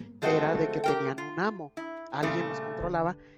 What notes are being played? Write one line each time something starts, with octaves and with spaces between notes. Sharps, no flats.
F3 G#3 A3 C4 F4 F#4
G4 A#4 G5
F4
E4
A#2 C#3 G3 A3 C4